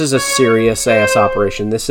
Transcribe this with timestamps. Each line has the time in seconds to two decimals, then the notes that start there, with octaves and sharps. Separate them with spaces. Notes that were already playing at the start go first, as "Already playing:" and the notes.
0.15 C#5
0.87 C5